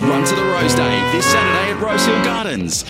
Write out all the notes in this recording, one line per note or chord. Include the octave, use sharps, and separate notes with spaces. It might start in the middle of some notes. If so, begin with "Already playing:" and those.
Already playing: C#3 F3 A#3
C5
E2 B2 G#3 B3
B4
F#2 C#3 F3 A#3 C#5
F#3 A#3 C#4 E4 G#4 C5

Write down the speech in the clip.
Run to the Rose Day this Saturday at Rosehill Gardens.